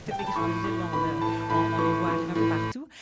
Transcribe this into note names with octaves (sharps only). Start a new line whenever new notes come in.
G5
A5
B5
A2 C#6
A2 C#6
E3 B5
A2 A5
A2 B5
E3 C#6
E3
A2